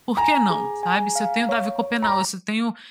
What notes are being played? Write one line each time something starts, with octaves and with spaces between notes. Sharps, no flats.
G#5 A#5
G#4
G#5
F5
C#5
C#5
A#5